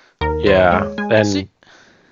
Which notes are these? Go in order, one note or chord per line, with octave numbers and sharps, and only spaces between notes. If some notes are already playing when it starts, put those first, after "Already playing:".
D#2 A#4
D#2 C5
G#3 C#5
G#3 G#5
G#5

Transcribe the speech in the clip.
Yeah, and See,